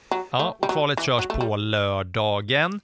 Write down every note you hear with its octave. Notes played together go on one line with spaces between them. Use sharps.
F#3
A3
G3
F#3
E3
F#3
A3
G3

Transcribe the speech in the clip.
Ja, och kvalet körs på lördagen.